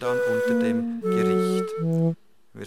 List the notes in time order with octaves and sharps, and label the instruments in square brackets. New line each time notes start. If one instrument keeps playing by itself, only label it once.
[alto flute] B4
[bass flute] A#3
[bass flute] F#3 [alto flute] A4
[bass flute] E3